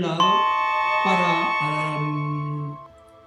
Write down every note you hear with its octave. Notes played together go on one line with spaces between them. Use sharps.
D#5 A5 C6 C#6